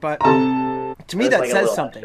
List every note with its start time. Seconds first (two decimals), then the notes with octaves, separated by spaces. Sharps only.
0.21 A#5
0.24 C3 A4 A5